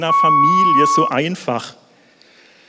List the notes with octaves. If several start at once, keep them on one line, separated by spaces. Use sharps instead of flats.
C#6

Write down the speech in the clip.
der Familie so einfach.